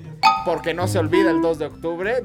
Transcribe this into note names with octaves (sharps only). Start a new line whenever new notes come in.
G5 A5 D#6
G#2
E4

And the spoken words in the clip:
Porque no se olvida el 2 de octubre.